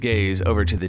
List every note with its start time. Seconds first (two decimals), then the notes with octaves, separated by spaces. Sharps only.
0.12 F#2
0.42 F2
0.51 E2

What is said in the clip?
gaze over to the